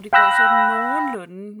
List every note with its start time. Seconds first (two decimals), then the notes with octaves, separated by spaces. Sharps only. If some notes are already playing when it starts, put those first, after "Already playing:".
0.13 F5 G5 B5 E6 F#6 A#6